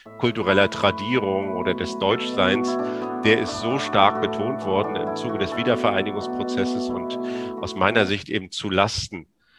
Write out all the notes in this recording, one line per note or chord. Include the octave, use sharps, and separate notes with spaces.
A2 E5
A2
B4
A3
A3 B4
A2
A2
B2 B4
A3
F#3
B2 A4
B2
F#4
A3
E4
A2 D4
A2 B3
A3 D4
A3 D4
A2 D4
F#4
A2 A4
A2 F#4
A3
E3
A2 D4
A2 E4
A3 F#4
B2 A4
A3
F#3
B2 F#4
B2
A3
B2 E4
B2
A3
A3 F#4
B2